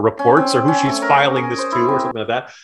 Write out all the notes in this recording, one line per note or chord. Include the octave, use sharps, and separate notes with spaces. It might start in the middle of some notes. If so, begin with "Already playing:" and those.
C#4
C4
C#4
A3
A#4
G#4
C5
E4
C4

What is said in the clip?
reports or who she's filing this to or something like that.